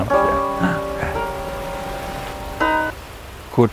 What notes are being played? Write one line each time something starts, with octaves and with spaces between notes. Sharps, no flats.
G3 C#4
A#4
D#4 B4 A#5